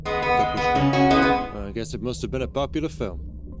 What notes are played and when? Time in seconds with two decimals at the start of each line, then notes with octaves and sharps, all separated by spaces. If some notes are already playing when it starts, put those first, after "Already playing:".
0.05 G#3 B3
0.22 B3
0.40 G#3
0.57 B3
0.75 C#3 C#4
0.93 C#4 F#4
1.10 G#3 B3 E4
1.22 B3